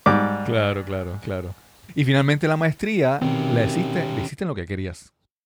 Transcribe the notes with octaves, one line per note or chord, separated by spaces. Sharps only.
G#2 G3 D6
B2 D#3 C4 C#4 G4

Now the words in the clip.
Claro, claro, claro. Y finalmente la maestría la hiciste, la hiciste en lo que querías.